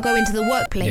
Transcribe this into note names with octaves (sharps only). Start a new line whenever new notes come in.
G5
F5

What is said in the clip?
go into the workplace?